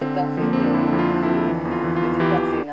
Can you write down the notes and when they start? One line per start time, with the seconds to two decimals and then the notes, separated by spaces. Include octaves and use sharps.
0.01 D3 C4
0.20 D3
0.37 F3 A#3
0.53 F2 C4
0.64 D4
0.74 D3 E4
0.93 F2
0.99 F4
1.10 D3 D4
1.23 E4
1.29 F2
1.48 E3
1.65 E2
1.71 F4
1.84 E3
1.96 F4
2.02 E2
2.20 E3 G4
2.38 E3